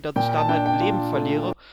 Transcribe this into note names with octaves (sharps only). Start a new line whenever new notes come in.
A#2 G5
A5
D4 G5
G5
F4
A3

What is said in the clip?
dass ich dann halt Leben verliere